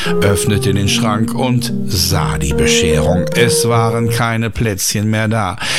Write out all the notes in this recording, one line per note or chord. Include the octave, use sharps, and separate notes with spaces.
F3 G#4
C3 G4
A#3
C3
G3
D#3
A#3 A#4
D#3 C5
F3 A#4
A#2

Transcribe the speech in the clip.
öffnete den Schrank und sah die Bescherung. Es waren keine Plätzchen mehr da.